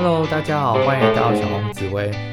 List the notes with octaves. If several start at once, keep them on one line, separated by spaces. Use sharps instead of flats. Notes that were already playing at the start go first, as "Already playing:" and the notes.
Already playing: E3
C3 G#3
A2
G#2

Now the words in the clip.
Hello，大家好，欢迎来到小红紫薇。